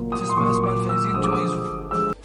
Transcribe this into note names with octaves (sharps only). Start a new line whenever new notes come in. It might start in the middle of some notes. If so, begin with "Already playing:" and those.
Already playing: A#2 F#3 A#3
D#6
C6
A#2 F#3 A#3 C#6
D6
E6
D3 F3 G#3 D#6
D6
D#6
D3 F3 G#3 E6